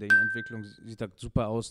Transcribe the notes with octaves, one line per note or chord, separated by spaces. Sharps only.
G6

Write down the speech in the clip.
Die Entwicklung sie- sieht da super aus.